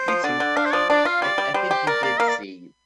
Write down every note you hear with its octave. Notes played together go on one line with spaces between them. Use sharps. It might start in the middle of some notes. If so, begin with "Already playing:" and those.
Already playing: C5
F3
D3 D5
D3
D4 F5
C5
F3 D5
D4 D5
F4 F5
G3 D5
G3
G3 C5
G4
A#4 D5
A#3 D5
A#3 F5
D5